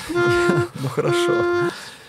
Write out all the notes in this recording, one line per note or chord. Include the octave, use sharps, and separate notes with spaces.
D#4
F4
F4